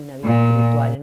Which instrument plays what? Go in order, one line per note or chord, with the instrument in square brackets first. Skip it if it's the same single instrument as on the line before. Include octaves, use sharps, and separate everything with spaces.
[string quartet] A#2